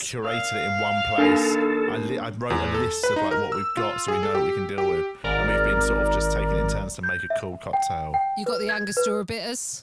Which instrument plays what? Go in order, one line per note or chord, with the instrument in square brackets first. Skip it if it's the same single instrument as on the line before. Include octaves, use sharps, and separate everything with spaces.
[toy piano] A#4 D5 [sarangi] F5
[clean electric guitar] D#3 A#3 [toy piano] D4 [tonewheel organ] A4
[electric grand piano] E2
A4
B4
D#4
A#4
E6
F4
G#4
A4
G4
G4
[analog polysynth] G#1 A#4 D5
[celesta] G6
E5
G5
G5
B4
G#6
B4